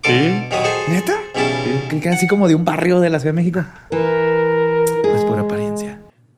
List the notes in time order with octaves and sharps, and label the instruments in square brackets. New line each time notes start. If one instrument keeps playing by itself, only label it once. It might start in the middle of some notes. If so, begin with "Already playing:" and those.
[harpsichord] B1 D3 A4 C6 D6
D#2 A#2 D#3 F#3 B4 D#6
G#4 A4 C5 G#5
B1 E2 C#3 G3 E4 A5
F#5
[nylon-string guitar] E3 [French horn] A#4
[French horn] G#3 [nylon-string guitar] G#4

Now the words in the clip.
Sí. ¿Neta? Sí. Que era así como de un barrio de la Ciudad de México. Pues por apariencia.